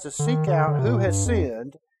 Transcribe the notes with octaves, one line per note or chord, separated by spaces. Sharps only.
D3
D#3
D3
D3
C3
A#2
G2
F2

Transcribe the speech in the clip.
to seek out who has sinned